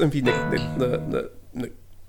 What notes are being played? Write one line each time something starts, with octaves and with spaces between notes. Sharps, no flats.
D#2 A4 B4